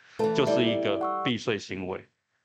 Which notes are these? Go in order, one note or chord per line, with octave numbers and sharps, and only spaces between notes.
E3 A3 B4 A5
G3 E4 D5 E5
F#5 C#6 E6